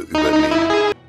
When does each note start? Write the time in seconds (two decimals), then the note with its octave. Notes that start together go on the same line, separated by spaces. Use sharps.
0.15 D#4
0.32 D#4
0.51 E4
0.70 G#4